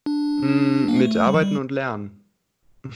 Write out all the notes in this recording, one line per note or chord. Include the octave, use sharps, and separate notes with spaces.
D4
A#3
A3
G3
F3
G3